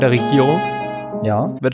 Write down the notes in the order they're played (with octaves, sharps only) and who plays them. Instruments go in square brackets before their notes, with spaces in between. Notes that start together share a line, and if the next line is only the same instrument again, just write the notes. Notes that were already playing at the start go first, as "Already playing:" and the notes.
Already playing: [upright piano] C2 G#3 D#4
[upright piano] A#2 [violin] G#4
[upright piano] C2
D#4
G#3
C3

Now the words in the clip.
der Regierung, Ja, würde